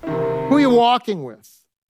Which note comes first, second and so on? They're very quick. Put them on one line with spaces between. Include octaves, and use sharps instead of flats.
E4 D#3 C3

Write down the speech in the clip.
Who are you walking with?